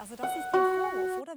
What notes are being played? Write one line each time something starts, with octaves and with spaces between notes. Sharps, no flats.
F#5
F#4